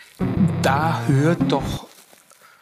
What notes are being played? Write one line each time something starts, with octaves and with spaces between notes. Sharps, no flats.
A2 C3 F#3
G2 C3 E3 F3
A#2
C3
C#3 F3 C4 C#4
G1 C2